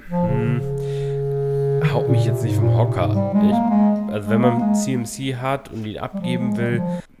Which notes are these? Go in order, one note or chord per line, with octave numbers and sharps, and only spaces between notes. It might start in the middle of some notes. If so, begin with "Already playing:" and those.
F3
C#3
C#3
D#3
C#3
A#2
C3
G#2
C3
A#2
C3
G#2
G3
G#3
A#3
G#3
G#3
A#3
G#3
G3
F3
G#3
G3
D#3
F3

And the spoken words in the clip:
hm, haut mich jetzt nicht vom Hocker. Ich, also wenn man CMC hat und ihn abgeben will,